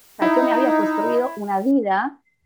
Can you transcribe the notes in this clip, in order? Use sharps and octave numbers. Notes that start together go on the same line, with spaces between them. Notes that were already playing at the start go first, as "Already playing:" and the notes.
D#4 E4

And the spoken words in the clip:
O sea, yo me había construido una vida